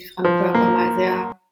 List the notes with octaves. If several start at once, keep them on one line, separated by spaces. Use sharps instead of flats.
F3
A#3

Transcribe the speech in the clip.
Fremdkörper mal sehr,